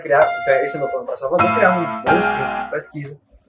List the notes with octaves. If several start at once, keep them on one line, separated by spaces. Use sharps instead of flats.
F5
A2 F5 E6 D#7
B1 G#3 G5 G#5 F6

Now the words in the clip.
criar, então esse é o meu plano para Salvador, criar um bom centro de pesquisa